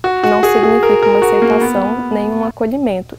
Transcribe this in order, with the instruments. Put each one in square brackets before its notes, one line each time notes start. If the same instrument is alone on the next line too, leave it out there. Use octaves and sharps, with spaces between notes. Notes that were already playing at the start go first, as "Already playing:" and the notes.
[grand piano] F#4
F#4
G#4
G#4
A#4
A#4
F#4
A#3
B3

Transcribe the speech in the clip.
não significa uma aceitação nem um acolhimento.